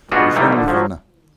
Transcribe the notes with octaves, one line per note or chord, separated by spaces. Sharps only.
G3 G#3 B3 D4 F4 F#4
E3 G3 A3 A#3 C4 D#4
D3
F3 F#3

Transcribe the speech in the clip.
לשון לבנה.